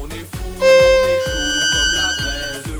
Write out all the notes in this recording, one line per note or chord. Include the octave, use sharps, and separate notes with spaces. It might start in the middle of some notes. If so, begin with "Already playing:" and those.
C5
F#6 G6